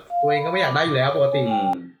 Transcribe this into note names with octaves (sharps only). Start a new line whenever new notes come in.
F5
B5
D6
D6
C#5
G#5
G5